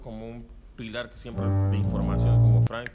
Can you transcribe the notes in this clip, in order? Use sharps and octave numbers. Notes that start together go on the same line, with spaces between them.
G2
A#1